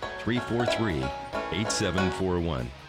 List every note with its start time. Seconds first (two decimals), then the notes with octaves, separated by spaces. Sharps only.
0.02 F#3 A3 C#5
0.36 F#3 A3 C#4
0.60 F#5
0.67 F#3 C#4 E4 E5
1.01 F#3 C#4
1.33 E3 A3 C#4
1.65 E3 A3 C#4
1.98 F#3 C#4 F#4 F#5